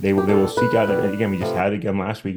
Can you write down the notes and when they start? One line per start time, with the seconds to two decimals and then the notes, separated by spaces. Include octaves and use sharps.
0.18 G4
0.28 E2 B2 G3 A4
0.57 B4
0.85 E2 B2 G3
1.41 C3 F3 A3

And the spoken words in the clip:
They will they will seek out. And again, we just had it again last week.